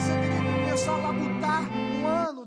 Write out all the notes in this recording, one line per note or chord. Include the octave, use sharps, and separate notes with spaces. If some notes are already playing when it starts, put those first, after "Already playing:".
Already playing: G2 D3 F3 C4 G5
C5
B2 G3 B3
B2 A3 C4 A4